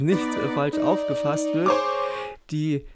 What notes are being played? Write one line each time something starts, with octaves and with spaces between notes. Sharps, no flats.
B3 D#4 B4 D5
D#4 D5
G#4 C5 C#5 D6